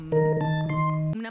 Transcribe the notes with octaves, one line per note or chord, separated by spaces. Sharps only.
D#3 A#4
D#3 A5
D#3 C6